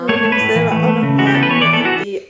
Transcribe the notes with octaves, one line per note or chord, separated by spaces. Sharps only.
A3 C#5
A3
B4
A2
E3
A3
A3
C#3
E3 F#4
G4
B3 A4
B4
E3 C#5
D5
E3
A4
B3 F#4